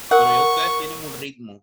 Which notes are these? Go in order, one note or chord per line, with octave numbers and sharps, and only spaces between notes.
A#4 F#5 C#6